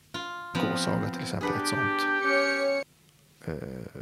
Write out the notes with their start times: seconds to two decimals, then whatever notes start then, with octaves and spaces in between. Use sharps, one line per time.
0.14 F4
0.55 F3 B3 C4
1.41 D4 G4 G#4 B4 F#5
2.24 C#4 C#5 C#7